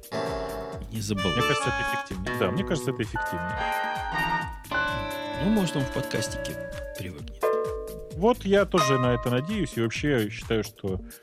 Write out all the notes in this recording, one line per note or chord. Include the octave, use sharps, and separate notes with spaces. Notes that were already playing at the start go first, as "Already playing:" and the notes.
F#2 C3 E3 A3
D5
A4 D5 D6
C#4
B2
A3 C5 D#5 A5 F#6
A#3 G#4 G5
E2 D#3 A#5
D4 E4 C#5 C6 F#6
F#4 A4 B4 D5 D#5
D#5 C6 D#6